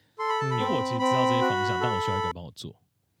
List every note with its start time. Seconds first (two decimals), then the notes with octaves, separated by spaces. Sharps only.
0.19 A4 C6
0.29 B5
0.40 A5
0.51 B5
0.59 C4
0.99 C4 B5
1.41 F#4
1.81 A4